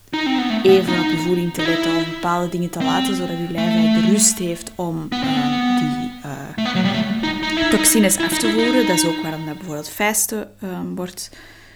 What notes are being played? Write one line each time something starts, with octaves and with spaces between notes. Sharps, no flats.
D#4
C4
B3
A3
B3
D#4
D#4
E4
C4
A3
B3
C4
B3
A3
B3
F#3
G3
A3
D#4
D#4
E4
D#4
E4
D#4
E4
D#4